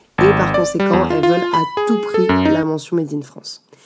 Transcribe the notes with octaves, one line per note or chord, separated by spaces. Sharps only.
G#1
D5
G3
E2
F4
F4
B5
G#4
A4
F#2
D#4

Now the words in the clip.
et par conséquent, elles veulent à tout prix la mention made in France.